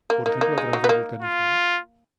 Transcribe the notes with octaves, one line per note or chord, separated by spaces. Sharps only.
A#3
A#3 D#4
A#3
G#3
F#3
B3
A#3
F4